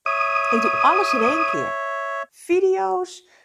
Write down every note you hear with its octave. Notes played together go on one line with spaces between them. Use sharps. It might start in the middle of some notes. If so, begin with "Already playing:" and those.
C#5 E5 D#6